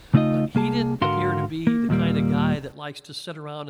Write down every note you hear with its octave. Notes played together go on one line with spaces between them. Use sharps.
C#3 A3 D#4 F4 D#5
C2 A#3 G#4 A5
G#2 D3 F#4 A#4 F5 C6
A#3
D#2 A#2 F#3 G3 A#3